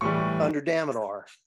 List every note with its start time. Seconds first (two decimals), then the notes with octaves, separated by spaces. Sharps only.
0.01 A2 E3 G3 C#6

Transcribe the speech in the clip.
under Damodar,